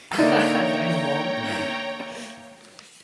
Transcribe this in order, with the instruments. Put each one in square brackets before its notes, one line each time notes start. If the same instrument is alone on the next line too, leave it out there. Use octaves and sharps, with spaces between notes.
[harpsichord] D3 [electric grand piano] A#3 E5 [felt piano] D#4 [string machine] C#5 G5 A#5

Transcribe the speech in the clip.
an deine Mom.